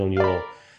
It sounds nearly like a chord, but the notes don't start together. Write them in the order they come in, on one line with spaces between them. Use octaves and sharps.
F5 D5 B5 A#4